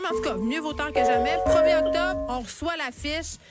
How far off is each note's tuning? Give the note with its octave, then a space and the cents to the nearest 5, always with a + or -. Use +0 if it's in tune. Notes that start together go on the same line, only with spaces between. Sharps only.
B3 +0 A4 +0 C6 +30
A#4 -30 C#5 +0 F#5 -5
C#4 +0 D#5 +0 C6 +0